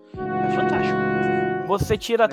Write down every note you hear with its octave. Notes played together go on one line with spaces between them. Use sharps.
C#2 A2 E3 D#4 F4 F#4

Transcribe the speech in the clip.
é fantástico. Você tira né?